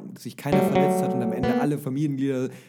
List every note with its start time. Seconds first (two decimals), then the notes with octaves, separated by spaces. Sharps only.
0.52 F#3 G3 A3
0.75 F#3
1.43 A#3 B3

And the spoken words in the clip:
sich keiner verletzt hat und am Ende alle Familienmitglieder